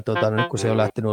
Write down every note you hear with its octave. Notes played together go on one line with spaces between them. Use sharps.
F3
F3
G2